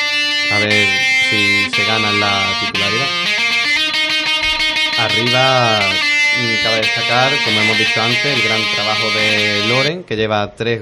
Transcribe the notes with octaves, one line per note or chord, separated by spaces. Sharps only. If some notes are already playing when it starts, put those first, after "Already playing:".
Already playing: D4
C4
A#3
F3
G#3
A#3
A#3
D4
D#4
D#4
D#4
D#4
D#4
D#4
D#4
D#4
D#4
D#4
D4
D#4
D4
A#3
D#4
D4
C4
A#3
G#3
G#3
C4
A#3
G#3